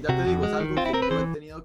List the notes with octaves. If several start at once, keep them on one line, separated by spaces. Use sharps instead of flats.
C3 F#4
F2
G#3
D#3
C4 F4
E4
C4 A#4
B4
E3 C5